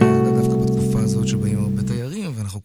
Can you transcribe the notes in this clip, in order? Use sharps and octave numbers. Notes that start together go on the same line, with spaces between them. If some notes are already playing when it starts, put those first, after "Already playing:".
C2 A3 F#4